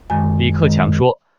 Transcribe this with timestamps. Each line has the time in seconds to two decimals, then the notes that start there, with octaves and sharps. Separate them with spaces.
0.10 F#2 D#3 G#3 G#5
0.62 F#2 D#3 G#3